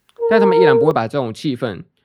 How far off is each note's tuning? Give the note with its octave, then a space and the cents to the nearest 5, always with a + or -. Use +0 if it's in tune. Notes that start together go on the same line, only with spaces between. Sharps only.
A#4 -20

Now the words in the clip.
但他们依然不会把这种气愤